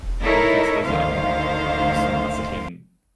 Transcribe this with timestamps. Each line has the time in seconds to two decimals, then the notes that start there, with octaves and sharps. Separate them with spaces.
0.22 D#4 E4 A4 A#4 C#5
0.82 D2 D#3 C5 F5